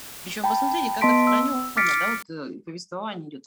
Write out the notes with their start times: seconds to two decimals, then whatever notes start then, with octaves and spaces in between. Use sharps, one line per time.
0.44 G5 A5 B5
1.01 B3 D#5 A5 C6 B6 D7
1.27 E6
1.77 D6 F6 A6 B6 C#7 D7